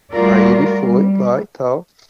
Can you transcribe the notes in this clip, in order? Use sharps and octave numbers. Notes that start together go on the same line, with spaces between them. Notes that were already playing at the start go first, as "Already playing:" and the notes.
G3 A3 F4 F#4 A#4 D5
G3